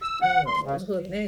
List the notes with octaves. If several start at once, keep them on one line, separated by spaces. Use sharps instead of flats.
E6
F#5
C6
C#3